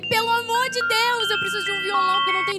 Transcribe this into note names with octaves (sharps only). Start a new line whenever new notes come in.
F7
G6
F6
G7
E7
B6
C#6
G7
C#7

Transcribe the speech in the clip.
pelo amor de Deus, eu preciso de um violão porque eu não tenho